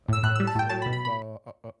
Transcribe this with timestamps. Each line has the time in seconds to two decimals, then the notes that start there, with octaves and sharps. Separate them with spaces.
0.09 A2 E6
0.23 A2 F#6
0.36 G3 E6
0.47 A5
0.55 A2 G5
0.69 F#3 A5
0.82 B5
0.86 B2
0.93 B5
1.05 B5